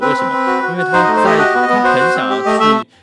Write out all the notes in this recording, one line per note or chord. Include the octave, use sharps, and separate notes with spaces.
C4 B4
C4
C4
F#4
F#4
F#4
D#4 C5
D#5
A3
C5
G4 D#5
F#4 D#5
B3
D#5
B3
F#4 C5
F#4
C4
G4
A3 D#5
A3 E5